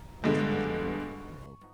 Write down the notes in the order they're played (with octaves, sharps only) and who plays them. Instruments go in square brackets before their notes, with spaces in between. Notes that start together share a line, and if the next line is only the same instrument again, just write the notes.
[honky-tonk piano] G2 B2 D3 G#3